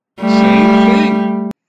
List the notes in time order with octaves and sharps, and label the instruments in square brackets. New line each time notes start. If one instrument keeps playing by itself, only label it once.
[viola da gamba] G3 A3